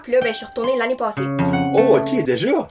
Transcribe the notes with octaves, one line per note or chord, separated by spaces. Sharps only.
G5
C6
C#3
F2
F#5
A3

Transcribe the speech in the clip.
Puis là, ben, je suis retournée l'année passée. Oh, ok, déjà!